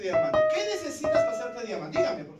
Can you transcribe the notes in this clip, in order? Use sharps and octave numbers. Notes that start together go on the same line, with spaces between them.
E5
D#5
D#5
E5
E5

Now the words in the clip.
diamante? ¿Qué necesitas para hacerte diamante? Dígame, por